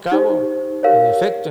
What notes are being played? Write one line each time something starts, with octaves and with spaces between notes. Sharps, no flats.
D#4 G4 C5
G4 A#4 C#5 F5